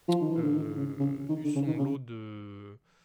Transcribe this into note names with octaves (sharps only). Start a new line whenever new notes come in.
F3
D#3
E3
D3
D#3
C#3
C#3
D#3
D3
C#3
D#3
C#3